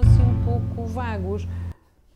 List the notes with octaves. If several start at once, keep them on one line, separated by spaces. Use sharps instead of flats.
F2 A2